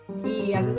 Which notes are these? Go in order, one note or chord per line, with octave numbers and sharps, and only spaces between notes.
G3
C4
G3
B2